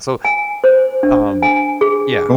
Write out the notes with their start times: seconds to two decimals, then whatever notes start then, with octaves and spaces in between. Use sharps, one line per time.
0.25 G#5
0.64 C5
1.03 D4
1.42 G#5
1.81 G#4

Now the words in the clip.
So, um, yeah. But